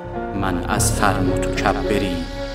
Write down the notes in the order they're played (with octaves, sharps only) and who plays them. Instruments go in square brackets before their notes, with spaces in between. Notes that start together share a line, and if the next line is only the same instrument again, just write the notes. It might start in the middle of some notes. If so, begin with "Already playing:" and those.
Already playing: [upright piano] F3
A#3 F4
F3
A#3 F4
C#3
F#3 C#4
C#3
F#3 C#4